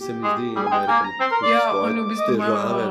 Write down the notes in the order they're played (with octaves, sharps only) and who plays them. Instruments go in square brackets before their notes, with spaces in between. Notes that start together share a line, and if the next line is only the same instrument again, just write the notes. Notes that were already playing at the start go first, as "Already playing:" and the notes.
Already playing: [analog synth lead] G4
[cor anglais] G#3
[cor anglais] G3 [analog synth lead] G#4
[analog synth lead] G#5
[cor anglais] G#3 [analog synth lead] G5
[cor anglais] A#3 [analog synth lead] G#5
[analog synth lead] A#5
[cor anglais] C4 [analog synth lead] C6
[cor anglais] A#4
D5
[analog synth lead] D6
[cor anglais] D#5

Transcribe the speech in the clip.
se mi zdi, in Amerika tudi ja, svoje v bistvu težave.